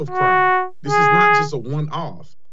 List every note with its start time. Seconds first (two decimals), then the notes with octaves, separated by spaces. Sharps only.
0.11 F#4
0.89 G#4